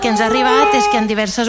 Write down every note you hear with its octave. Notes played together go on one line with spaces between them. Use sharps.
G4
G#4
A4
G#4
A4
G#4